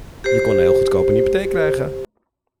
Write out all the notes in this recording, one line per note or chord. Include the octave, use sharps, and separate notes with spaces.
G4 C5